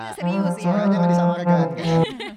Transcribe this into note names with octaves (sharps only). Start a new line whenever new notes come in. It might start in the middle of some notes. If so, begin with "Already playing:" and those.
F3
G3
F3
F3
G#3
G3
F3
F3
E3
E3